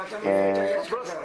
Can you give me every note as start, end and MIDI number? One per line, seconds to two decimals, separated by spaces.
0.25 0.67 43
0.25 0.80 74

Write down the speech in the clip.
Э, вопрос,